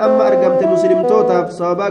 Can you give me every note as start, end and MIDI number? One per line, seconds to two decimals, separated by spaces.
0.05 0.57 60
0.63 0.99 64
1.03 1.40 59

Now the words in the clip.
amma argamte muslimtootaaf sababaa